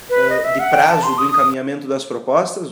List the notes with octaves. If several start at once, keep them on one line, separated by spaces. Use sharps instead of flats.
B4
D#5
E5
F#5
G5
A5
C6
D#6
D#6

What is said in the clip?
uh, de prazo do encaminhamento das propostas.